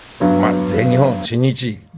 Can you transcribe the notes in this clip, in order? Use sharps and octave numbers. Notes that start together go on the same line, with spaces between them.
G2 F#3 B3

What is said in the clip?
まあ、全日本、新日、